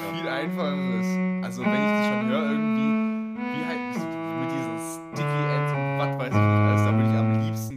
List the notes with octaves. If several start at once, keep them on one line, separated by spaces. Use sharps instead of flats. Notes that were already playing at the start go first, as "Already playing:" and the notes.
Already playing: E3
F#3
G#3
A3
B3
E3
D3
C#3
G#2
A2